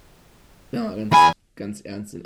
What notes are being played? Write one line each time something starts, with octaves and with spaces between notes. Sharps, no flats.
E2 G#5 B5